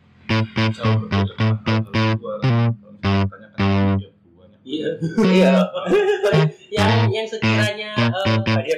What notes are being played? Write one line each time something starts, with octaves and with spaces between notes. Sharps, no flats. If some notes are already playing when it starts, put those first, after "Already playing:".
A2
A2
A2
G2
A2
A2
A2
C3
A#2
G2
G2
F#3
D#3
G2
A2
A2
A#2
A2
A2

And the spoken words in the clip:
jauh berbeda dengan hal-hal di luar kalau misalnya ditanyakan yang unik ya banyak Iya. iya yang yang sekiranya eh, hanya